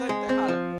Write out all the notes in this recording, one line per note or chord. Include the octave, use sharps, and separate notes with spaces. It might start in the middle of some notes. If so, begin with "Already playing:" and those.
Already playing: C4
G#3
C4
F3